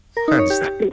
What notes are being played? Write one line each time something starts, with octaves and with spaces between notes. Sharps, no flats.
A#4
D#4
C#5
G4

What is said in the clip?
Μάλιστα.